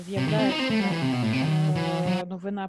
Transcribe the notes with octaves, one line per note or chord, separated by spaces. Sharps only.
C3
D#3
C4
D#4
C4
A3
G3
E3
C3
B2
A2
C3
D#3
E3
F#3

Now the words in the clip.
з'являється там е, новина